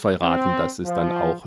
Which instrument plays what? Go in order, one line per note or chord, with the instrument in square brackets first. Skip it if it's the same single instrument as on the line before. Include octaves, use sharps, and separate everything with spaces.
[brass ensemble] C4
F3